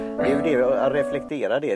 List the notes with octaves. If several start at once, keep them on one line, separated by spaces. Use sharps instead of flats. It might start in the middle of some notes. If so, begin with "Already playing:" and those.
Already playing: A3 C#4
B3 D4 E5
D5
C#5
C#5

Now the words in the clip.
det är ju det, att reflektera det.